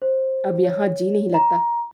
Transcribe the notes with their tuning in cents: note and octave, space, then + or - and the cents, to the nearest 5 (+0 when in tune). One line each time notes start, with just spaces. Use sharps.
C5 +15
C#5 +0
A#5 +15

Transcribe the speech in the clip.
अब यहाँ जी नहीं लगता।